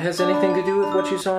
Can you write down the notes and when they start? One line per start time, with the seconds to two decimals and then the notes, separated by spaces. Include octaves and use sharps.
0.18 D4 D6
0.34 B5
0.50 A5
0.67 A5
0.82 D4 B5
0.92 E6
0.98 D6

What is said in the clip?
has anything to do with what you saw